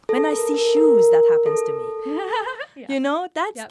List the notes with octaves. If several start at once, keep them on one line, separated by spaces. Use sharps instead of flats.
A4
A#4
A#4
A#4
A4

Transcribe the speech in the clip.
When I see shoes, that happens to me. You know, that's Yep.